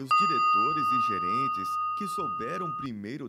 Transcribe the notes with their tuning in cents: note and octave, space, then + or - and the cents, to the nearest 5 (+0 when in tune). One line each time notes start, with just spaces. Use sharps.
D#6 -10